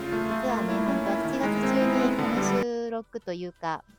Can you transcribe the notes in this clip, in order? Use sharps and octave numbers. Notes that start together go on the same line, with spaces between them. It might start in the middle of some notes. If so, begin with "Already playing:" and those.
Already playing: C#3 A3 F4
A3
A3
A#3
E4
C#4
E4
D#3
G#3
C4
E4
B3
D3
G3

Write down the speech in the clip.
実はね、本当は7月中にこの収録というか、